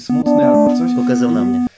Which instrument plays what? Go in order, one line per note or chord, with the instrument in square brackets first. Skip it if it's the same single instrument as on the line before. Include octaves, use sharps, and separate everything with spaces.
[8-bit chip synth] B3
[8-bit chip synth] B3 [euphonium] D4
[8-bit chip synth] B3
A3
B3